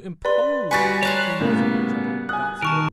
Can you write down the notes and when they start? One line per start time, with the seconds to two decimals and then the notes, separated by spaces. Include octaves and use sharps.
0.25 B4 D5 C6
0.71 G3 F#4 B4 G#5 A6 C#7
1.03 C#5 A5 A#5 C6 F#6
1.40 A2 C#3 A#3 B3
2.29 G#5 D#6 F#6
2.62 D#3 A#4 A5 C#6 D7